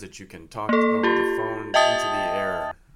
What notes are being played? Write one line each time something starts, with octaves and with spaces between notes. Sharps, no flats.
A#3 A4
F4 G4
D#5 E5 G5 A5 D#6 A6